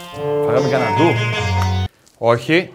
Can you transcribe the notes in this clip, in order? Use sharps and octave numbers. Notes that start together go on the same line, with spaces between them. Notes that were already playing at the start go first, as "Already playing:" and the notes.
Already playing: F3
D3
F3
F#3
A#2 G#3
G#3
G#3
F#2 A#3
B3